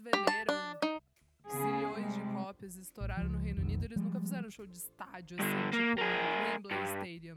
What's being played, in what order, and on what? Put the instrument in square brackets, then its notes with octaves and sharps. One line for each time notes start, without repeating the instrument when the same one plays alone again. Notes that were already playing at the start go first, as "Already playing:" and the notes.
[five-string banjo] G4
A5
D4
D#4
[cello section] C#3 B3 G#4
C3 G3 G#3
[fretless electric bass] A1
C#2 F3
F1 B1 F2 D#3
F3 G3 G#3
[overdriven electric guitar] G2 D3
A#3
A#3 G#4
G2